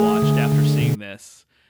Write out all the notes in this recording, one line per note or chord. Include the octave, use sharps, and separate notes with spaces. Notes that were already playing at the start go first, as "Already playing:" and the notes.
Already playing: A3 G#4
D3
D3
B2